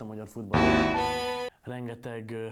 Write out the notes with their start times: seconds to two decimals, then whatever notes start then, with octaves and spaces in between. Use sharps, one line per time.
0.53 G#1 D#2 E4 F#4
0.94 B3 A5 B5